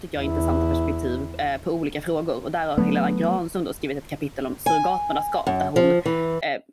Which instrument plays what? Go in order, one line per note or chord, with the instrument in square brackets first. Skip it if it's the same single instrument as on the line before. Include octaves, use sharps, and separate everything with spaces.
[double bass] E2 E4
[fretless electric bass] F#3 A3 B3
[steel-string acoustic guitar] G#5
F#2
F3
E3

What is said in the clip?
tycker har intressanta perspektiv eh, på olika frågor. Och där har Helena Granström då skrivit ett kapitel om surrogatmödraskap där hon eh,